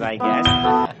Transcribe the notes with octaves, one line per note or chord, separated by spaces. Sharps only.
B3 E4
G7
B3 F#4 A4